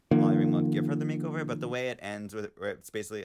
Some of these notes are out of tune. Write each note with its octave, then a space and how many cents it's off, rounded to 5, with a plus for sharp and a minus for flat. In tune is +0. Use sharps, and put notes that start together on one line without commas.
D3 +45 F3 -25 A#3 +0